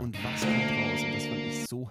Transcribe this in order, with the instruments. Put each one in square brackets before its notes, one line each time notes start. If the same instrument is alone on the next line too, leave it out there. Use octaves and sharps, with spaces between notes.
[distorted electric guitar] A3 D#4
[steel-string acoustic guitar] D2 [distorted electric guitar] A#3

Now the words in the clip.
und was kommt raus? Und das fand ich so